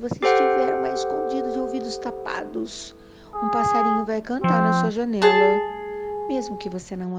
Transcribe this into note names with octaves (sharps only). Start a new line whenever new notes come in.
G4 A4 C5 F#5
G#4
F3 C4
G#4 A5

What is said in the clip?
você estiver, mais escondido de ouvidos tapados, um passarinho vai cantar na sua janela, mesmo que você não